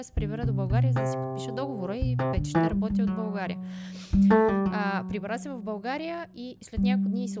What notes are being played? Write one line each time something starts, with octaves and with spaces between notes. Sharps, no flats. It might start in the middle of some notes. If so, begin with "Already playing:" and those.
D3
C3
B2
C3
B2
C3
D3
E3
G3
G3
F#3
G3
A3
G3
F#3
G3